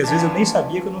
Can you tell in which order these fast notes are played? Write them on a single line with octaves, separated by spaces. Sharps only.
D4 E3 C#4 B3 F3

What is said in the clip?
às vezes eu nem sabia que eu não